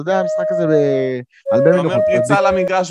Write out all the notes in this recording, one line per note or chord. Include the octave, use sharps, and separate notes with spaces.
D#5
C#5
D#5
C#5